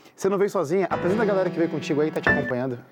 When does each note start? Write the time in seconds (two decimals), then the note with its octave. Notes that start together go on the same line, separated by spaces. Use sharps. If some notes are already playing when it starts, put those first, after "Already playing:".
0.90 G#1 A#2 B4
1.10 E3 F#3
2.27 D5 A6 E7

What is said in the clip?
Você não veio sozinha? Apresenta a galera que veio contigo aí, tá te acompanhando.